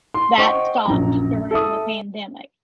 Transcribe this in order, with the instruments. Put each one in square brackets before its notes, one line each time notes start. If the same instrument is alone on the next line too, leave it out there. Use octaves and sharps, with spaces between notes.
[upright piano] C6
C5 D#5 F#5 G5 C#6
A#1 F#2 A#5
A4 E5 D#6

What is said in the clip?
That stopped during the pandemic.